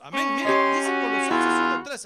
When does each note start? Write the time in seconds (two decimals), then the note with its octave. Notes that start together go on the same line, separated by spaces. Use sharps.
0.14 C#4 C#6
0.45 G4 C#5 D#5 C6
0.86 F#4
1.31 E2 E4 F4